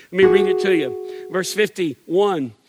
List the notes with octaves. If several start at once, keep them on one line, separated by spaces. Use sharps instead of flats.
F#4 G#4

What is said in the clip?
Let me read it to you. Verse 51